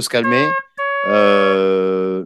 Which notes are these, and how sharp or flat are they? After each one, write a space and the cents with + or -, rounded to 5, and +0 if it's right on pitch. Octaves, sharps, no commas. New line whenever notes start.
C#5 -45
C#5 +20